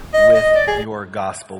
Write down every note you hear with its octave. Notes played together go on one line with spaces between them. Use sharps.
D#5
D#5
D5
G#4